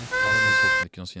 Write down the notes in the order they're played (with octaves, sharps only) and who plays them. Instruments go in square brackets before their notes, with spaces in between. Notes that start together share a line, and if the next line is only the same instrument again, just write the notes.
[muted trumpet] C5